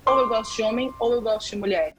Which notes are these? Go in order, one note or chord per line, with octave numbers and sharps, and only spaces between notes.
C6 D6